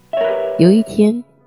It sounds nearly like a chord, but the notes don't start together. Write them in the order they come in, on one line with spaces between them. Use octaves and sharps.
E5 C#5 A#4 B4 G4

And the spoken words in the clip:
有一天，